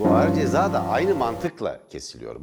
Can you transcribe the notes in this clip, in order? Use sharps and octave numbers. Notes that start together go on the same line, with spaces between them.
G2 F3 C#4 F4